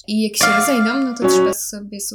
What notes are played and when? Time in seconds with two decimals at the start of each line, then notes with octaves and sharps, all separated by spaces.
0.41 D5 F5
1.22 F#3 C#4